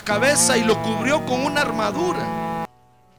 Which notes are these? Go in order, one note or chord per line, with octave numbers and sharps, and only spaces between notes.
A#2 E3
F3 A#3
A#2 E3
D#3 F#3
E3 F#3
D4
E3 F#3
A3